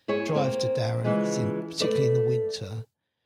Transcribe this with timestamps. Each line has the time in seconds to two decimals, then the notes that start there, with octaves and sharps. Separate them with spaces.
0.08 E4 G#4 C#5
0.35 A#3 C4 C5
1.04 C#3 E3 F3 G#3
1.80 A3 B4 D5